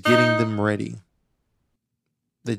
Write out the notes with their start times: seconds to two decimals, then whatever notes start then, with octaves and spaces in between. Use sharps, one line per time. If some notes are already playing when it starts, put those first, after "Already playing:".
0.05 D#4